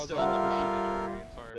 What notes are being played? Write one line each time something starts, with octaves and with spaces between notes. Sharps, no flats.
G3 F4 A4 A#4 E5 F#5